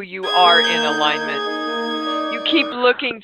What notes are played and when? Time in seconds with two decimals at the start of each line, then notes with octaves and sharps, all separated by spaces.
0.24 G#4 G#6
0.45 A#3
0.64 A#3 G6
0.85 D#4
1.05 A#3 G#6
1.26 G#4
1.46 D#4
1.66 A#3
1.86 D#4
2.06 D5
2.27 D5
2.47 D#4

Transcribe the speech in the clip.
you are in alignment. You keep looking